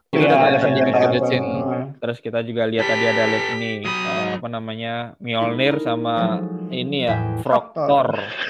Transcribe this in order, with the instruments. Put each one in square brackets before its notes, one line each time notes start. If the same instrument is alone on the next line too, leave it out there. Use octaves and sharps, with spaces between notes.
[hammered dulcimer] F#3 A3 C4 C#4
[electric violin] G4 B6 [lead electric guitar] A4 B4
[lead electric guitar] F#3 B5 [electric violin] D#6
[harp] G#3 A3 D#4 E4
A#4
F3 F#3 G#3 A4
E2 A2 E5 G5 G#5 B6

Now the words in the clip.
Itu Iya, udah ada Avengers Tower tuh. scene. Terus kita juga lihat tadi ada lihat ini eh, apa namanya Mjolnir sama ini ya Thor